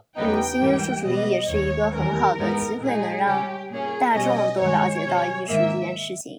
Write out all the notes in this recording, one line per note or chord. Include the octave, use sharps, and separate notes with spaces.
E2 C#3 G3 B3 D#4 G5
G#2 E3 G3 A#3
B2 G3 B3 D#5
D#2 D#3 G#3 C#5
E2 D#3 G3 C#4 A#4
G#2 E3 G#3 B3 D#4
A#2 G#3 D#4 G#4
C#3 G3 C#4 G4
A#2 A#3 C#4 G#4
B2 G3 C#4 D#5
G2 D#3 G#3 C#4 C#5
B2 G3 C#4
G#2 D#3 A#3 E5